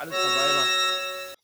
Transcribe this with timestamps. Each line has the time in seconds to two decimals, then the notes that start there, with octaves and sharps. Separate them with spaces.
0.12 F#4 C#5 E6 A#6